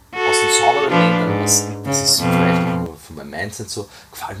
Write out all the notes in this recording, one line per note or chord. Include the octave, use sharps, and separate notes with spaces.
F#4 A4
F3 D4 B4
G#2
C#3
F2 B2